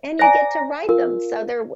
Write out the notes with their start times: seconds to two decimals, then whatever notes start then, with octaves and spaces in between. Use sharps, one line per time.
0.19 C5 D5 G#5 A#5 A#6
0.89 F4 A#4